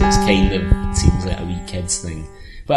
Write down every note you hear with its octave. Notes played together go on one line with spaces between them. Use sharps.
G3 G#5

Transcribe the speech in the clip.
it's kind of seems like a wee kids thing. But